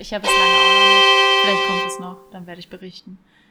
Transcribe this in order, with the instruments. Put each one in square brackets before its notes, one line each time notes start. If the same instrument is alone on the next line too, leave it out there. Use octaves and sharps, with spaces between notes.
[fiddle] G4 C5